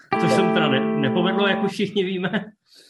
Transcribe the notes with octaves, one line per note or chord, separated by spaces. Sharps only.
A3 E4 G4